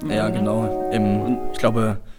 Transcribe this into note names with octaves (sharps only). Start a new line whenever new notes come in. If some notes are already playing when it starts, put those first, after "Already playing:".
Already playing: D#4
F#3
D#4
F#3
D#4
D#4
G#4
G#4
G#4
D#5
D#5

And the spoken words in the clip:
Ja, genau. Im, Und ich glaube,